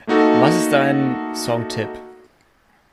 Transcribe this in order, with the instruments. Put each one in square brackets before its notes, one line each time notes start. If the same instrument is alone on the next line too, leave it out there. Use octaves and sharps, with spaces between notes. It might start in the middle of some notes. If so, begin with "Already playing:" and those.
[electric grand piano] A3 A#3 D#4 F#4 A4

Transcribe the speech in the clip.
was ist dein Songtipp?